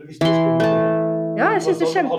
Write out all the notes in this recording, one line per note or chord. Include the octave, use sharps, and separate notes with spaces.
E3 C6
A3 A5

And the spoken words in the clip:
du visste skummelt mye om. Ja, jeg syns det er du- du-